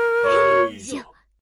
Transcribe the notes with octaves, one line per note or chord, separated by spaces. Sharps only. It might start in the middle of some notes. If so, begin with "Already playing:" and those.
Already playing: A#4
C#5